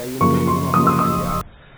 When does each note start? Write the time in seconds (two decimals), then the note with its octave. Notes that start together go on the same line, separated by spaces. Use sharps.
0.20 F#2 C#3 F3 A#3 C#6
0.47 C6
0.74 F#2 C#3 F3 A#3 D#6
0.87 E6
0.99 D#6